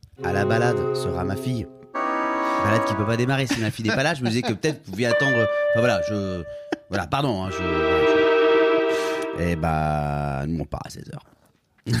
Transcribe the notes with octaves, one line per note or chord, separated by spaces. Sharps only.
C3 C4 F#4 G#4
B3 C#4 D#4 E4 G4 C#5
D5
D#4 E4 G4 A#4 E5